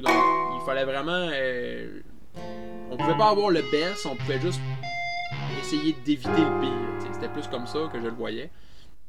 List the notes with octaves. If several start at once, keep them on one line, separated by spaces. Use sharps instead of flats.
E3 F#4 C6
G#2 F3 A3
D3 D#4 D5 B5 E6
G#4
C3
F5
C#2
F#4
G#2 G3 F4 G#4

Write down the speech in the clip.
Donc, il fallait vraiment. euh, on pouvait pas avoir le best, on pouvait juste essayer d'éviter le pire. C'était plus comme ça que je le voyais.